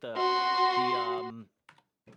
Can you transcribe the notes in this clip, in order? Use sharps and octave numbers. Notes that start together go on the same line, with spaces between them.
F#4 C6